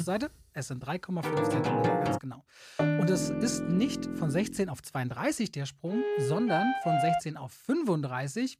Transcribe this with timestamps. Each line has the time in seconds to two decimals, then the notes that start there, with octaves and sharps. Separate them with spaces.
1.23 D#3 B3 D#4 G4 A4 A#4
1.36 A2 F3 D4 E4
1.51 A#2 D#3 E4
1.64 A#2 C#3 F#3 G#3 B3 C4
1.84 F3 F#3 C4 D4 D#4 F4
2.05 G#2 C3 C#4 D#5 A#5
2.79 D#3 D4
3.13 F1
5.89 G#4
6.49 G5
6.85 F5